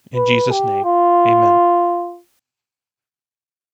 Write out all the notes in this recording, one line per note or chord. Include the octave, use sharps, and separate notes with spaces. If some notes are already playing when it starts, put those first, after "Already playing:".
B4
G4
F4